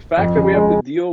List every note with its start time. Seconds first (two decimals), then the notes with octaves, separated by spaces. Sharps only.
0.17 F2
0.36 C#3
0.54 G#3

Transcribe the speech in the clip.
fact that we have to deal